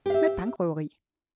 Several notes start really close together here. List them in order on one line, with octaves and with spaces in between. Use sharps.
G4 F5 E5